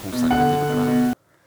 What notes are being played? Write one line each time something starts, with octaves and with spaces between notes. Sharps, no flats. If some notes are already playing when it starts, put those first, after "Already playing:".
B2
D3 F#5
D3
B2
B2